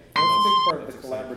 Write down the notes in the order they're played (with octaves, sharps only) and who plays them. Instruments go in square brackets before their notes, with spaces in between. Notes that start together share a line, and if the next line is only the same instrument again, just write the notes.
[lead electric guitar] C6